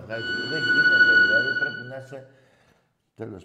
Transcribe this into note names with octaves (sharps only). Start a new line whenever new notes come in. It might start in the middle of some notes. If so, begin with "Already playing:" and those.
F#6